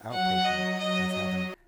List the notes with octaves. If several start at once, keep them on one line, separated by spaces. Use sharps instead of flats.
F#3 F#5
D#5
F#3 D#5
F#3 D#5